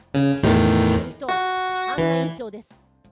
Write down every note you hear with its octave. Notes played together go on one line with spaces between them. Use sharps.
C#3
E2 A2 D#3
F#4
E3